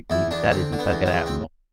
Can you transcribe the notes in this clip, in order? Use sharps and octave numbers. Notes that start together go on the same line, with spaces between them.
E2 E4
E2 D4
D3 C4
D3
B3
E2
B3
E2
C4